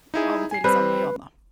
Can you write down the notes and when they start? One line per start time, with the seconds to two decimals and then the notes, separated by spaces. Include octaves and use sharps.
0.14 D#4 E4 G#4
0.51 G#5 C7
0.64 G3 C4 B4 C5